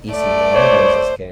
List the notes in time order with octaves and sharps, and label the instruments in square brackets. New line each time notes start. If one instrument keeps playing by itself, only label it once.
[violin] A3 D5
[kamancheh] C5 [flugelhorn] C#5